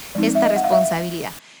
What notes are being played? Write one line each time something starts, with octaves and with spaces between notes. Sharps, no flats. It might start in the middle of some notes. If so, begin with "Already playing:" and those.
F3 G#3 C4 D#4 D5
E5
D#5
F#5
F5
E5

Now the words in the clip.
esta responsabilidad.